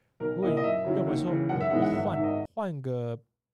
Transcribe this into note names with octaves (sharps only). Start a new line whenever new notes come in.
B1 A#4
A#2 A#3 E4 D#5
D#5
F#2 E5
C#3 F#3 C#4 E4
D#2
C#3 E3
F#2 F#5
E5
E3 G#3 B3 D#4 F#5
F#5
G#1 E5
F#5
G#2 D#3 E5
D#5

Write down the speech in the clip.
如果你认为说我我换换个